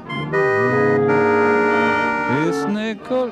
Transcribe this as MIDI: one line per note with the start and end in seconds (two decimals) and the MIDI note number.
0.09 0.23 84
0.33 0.65 67
0.33 0.97 71
0.33 0.97 75
0.69 2.05 44
0.69 2.05 58
0.69 2.05 68
1.08 2.44 62
1.08 2.44 70
2.43 2.67 50
2.43 2.67 61
2.43 2.67 69